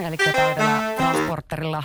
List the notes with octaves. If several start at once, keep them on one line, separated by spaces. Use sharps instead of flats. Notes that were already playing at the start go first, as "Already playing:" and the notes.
G4
C4
A3
C4
D#2